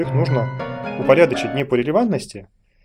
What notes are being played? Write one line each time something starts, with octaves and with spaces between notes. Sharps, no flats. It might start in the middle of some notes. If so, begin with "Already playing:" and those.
B1 C3
B5 F#6 C7
B3 A#4 C#5 D5 F5
G#3 F5 G#5 D#7
C#4 A4
D5 D#5 F5 F#5 G#6 C#7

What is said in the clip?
их нужно упорядочить не по релевантности,